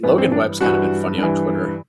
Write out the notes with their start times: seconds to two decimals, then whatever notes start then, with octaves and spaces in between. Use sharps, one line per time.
0.03 G2 E3 B3
0.18 C4
0.32 D4
0.61 G2 E3 F#4
1.18 G2 E3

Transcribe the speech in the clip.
Logan Webb's kind of been funny on Twitter.